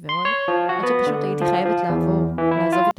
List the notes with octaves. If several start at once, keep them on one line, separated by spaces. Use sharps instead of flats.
C6
C#5
F3
F#4
B3
D3
F3
F3
E2
E3
E4
F4